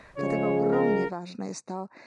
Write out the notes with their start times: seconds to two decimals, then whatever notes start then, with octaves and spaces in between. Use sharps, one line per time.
0.16 C#3 F3 G#3 C#5
0.72 A#4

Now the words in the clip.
Dlatego ogromnie ważne jest to,